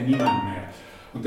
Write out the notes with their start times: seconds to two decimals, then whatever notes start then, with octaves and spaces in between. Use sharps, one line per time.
0.13 D#5
0.20 D5
0.26 A#5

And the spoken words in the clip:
niemand mehr. Und